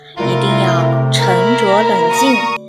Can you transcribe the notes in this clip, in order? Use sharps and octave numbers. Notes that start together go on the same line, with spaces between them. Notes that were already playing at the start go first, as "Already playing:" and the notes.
C3 A3 E4 F4 A#4
A#3 E4 A#4 B5
A#5 C#6 D#6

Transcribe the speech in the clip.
一定要沉着冷静。